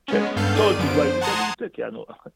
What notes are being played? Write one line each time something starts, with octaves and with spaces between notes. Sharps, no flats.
G#3 B3 C#4
G2 B3 A4 F5 G6
D#3 G#4 D5 D#7
F#2 D3 F3 B3 D7
C5
F#5 A5 A#5 C6 D#6 G#6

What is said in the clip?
Cioè, tolti i guai di salute che hanno